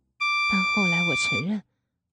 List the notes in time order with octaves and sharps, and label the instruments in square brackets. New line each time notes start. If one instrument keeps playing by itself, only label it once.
[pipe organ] D6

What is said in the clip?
但后来我承认，